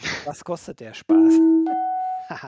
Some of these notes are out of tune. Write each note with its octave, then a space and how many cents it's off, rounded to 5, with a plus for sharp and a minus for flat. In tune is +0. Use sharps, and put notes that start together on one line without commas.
E4 -25
F#5 +10